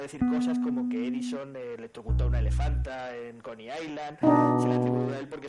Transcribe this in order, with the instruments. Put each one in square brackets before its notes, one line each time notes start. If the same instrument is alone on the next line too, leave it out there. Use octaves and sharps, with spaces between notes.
[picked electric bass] B3
B1
[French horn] B2 [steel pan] D4 D#4